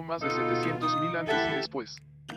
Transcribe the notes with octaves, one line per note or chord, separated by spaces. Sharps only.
B2 D#4 F4 A4
D#4 D#6
E4 G4 A4 E5 F#5